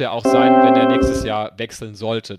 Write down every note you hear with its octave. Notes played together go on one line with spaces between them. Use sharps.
C4 C#4 G4 C5 E5 G5